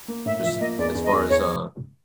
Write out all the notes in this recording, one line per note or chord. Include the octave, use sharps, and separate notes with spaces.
A#3
A2 E5
F3 E5
A#3 D#5
E2 D5
E2
D#5
E2
E2 C#5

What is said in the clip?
just as far as uh,